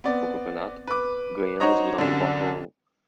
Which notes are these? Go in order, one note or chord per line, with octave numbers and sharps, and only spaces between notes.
B3 C4 D5
B4 D6
D#4 F#4 C5 C#5 D#5 A#5
C2 F#2 D3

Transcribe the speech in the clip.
o campeonato. Ganhamos do Nacompaton